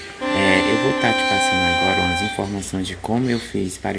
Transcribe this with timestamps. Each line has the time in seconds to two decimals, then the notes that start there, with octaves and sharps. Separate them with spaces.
0.22 C4 D4 A5
1.00 G5